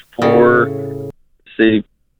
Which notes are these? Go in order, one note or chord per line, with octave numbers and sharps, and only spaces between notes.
A2 C#3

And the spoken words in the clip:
for let's see